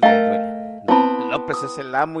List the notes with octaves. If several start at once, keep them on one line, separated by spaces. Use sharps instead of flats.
A3 A#4 D#5 F5 G5
B3 C4 E4 A5 B5
D#6